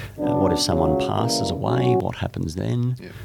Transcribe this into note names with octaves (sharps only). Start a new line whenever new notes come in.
C#3 F#3 B3 D4
C#2 C#3 F#3
C#3 E3 G3 A#3
F#3 C#4 F#4